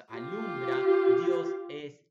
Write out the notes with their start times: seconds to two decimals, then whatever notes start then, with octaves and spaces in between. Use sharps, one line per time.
0.13 F4 G4